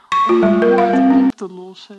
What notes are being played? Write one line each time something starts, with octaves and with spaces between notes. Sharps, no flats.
C#6
F4
G3
A#4
F5
C4
C#4